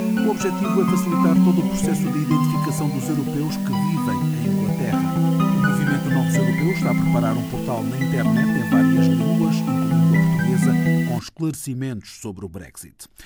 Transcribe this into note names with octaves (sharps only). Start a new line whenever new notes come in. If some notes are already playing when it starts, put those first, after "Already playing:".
Already playing: F#3 A3
C4 F#6
F#3 E6
A3 D#6
F#3 C6
C4
F#3
G3
D#3
B3
D#3 C6
G3
D#3
B3
D#3
G3
D#3 B5
B3
D#3
G3
E3
C4
E3
G3 D#6
E3 F#6
C4 G6
E3 A6
G3 B6
E3 C7
C4
E3
A3
E3
C4
E3 B6
A3
A6
E3
C4
E3
A3
E3
C4
E3
G3 B6
E3 G6
B3 B6
E3 B6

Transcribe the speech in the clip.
O objetivo é facilitar todo o processo de identificação dos europeus que vivem em Inglaterra. O movimento Novos Europeus está a preparar um portal na internet em várias línguas, incluindo a portuguesa, com esclarecimentos sobre o Brexit.